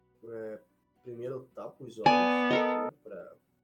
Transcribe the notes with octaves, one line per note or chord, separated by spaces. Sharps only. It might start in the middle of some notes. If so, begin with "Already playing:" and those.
B3 D5 G#5
A4 A#4 D#5